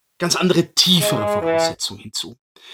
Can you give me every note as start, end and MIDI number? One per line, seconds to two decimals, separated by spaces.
1.00 1.40 56
1.41 1.65 52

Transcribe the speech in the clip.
ganz andere, tiefere Voraussetzung hinzu.